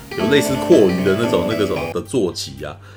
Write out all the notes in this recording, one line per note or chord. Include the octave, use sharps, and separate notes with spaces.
G4
A3 E4
D4
C3
D4
C2 E4
G4
C3
E4
E2 D4
E2 E5
E3 G5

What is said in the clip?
有类似阔鱼的那种那个什么的坐骑啊，